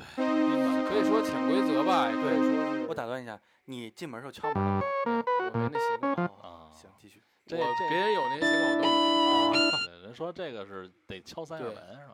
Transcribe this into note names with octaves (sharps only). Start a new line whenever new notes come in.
C4 D#4 C5 D#5
A4
G2
C#5
A#3
B4
F#4
A#2
A#4
C#4
F3
A#5
D4 E4 A6
B5
F6